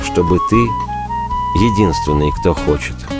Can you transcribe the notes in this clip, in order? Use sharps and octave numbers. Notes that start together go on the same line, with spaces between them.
G#5
B5
C#6
C#6
B5
G#5
A#5
B5
A#5
B5
B5
A#5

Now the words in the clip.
чтобы ты единственный, кто хочет.